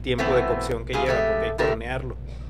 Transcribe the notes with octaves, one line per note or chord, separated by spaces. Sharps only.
B2 E3 A3 B3 C4
G2 G3 F4 G#4
F2 G#3 A3 G4
A2 D3 A3 G4 A4 A#4